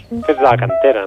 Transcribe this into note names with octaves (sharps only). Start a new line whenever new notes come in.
A#3
D#5
G5
B2
E5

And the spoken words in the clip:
fets de la cantera,